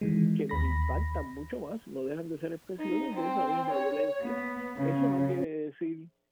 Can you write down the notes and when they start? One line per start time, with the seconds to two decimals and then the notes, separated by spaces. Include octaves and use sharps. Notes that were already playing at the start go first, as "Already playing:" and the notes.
0.01 D#3 E3 G#3
0.49 D#2 B5 A#6
2.79 D#4
3.14 C4
3.71 C#5
4.22 B3
4.76 C#3